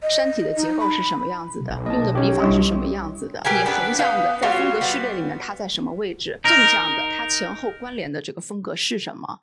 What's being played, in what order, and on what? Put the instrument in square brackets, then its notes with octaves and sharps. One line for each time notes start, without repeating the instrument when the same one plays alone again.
[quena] D#5
D#4
B5
[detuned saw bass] B1
[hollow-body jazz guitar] A#3 A5 [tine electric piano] D#5
[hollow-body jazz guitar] D3
[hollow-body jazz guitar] F#3 C#4 [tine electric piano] G4 C#5
[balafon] G3 D4 E4 [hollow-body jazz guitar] D#5 E5 C6
[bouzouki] B2 G4 A#4 G#5
B3 D4 B4
B3 F5 G5
G3 F4 F#4 C#5
G3 B3
[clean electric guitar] D#4 A#4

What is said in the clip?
山体的结构是什么样子的？用的笔法是什么样子的？你横向的在风格序列里面，它在什么位置？纵向的，它前后关联的这个风格是什么？